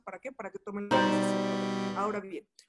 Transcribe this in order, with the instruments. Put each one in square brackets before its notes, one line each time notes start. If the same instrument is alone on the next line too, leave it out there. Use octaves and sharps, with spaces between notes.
[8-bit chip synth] B2 G3 [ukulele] D#4 C5 D5